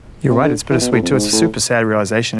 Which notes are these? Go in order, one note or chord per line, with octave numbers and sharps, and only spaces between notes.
C3
D3
E3
B2
A2
F2
G#2
A2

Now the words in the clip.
you're right, it's bittersweet too. It's a super sad realization.